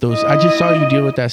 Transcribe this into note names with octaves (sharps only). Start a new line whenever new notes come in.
E4 D#5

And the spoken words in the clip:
those? I just saw you deal with that